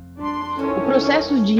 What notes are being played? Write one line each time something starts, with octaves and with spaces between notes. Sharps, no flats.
D4 C6
D#3 E3 C#4 A4 C#5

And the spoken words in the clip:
O processo de